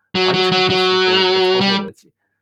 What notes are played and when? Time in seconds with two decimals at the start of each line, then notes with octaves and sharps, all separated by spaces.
0.15 F#3
0.34 F#3
0.52 F#3
0.70 F#3
1.61 G3